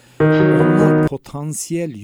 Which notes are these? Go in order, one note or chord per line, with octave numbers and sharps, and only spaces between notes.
D#3
F#3
B3
D#3